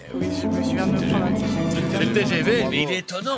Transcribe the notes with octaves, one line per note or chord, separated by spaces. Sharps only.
C4
F#2 D4
A3 C4
C4
E3 B3
G3
F#1 A3
F#2 G3
A3
E3
F#1
B2 A3
C4
F#3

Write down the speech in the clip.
oui, je me souviens de me prendre un TGV. C'est le TGV, mais il est étonnant.